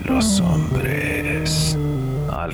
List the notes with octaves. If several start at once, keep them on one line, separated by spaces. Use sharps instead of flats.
C4
A3
G3
F3
D#3
C3
C3
D3
D#3
D3
C3
D3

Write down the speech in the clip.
los hombres. Al